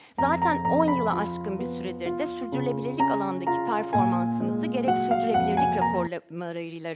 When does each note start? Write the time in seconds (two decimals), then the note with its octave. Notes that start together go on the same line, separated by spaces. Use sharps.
0.18 F2 A#5
0.42 A#5
0.65 F2 A#5
0.88 B5
1.12 F4
1.59 B3
2.05 F4
2.52 C#3
2.99 C#4 A#5
3.47 F4 A#5
3.93 A#2 G#5
4.40 G#3
4.87 F#3 F#5
5.11 F5
5.34 F2 F#5
5.57 G#5
5.81 A#3 A#5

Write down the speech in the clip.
Zaten 10 yıla aşkın bir süredir de sürdürülebilirlik alandaki performansımızı gerek sürdürülebilirlik raporlarıyla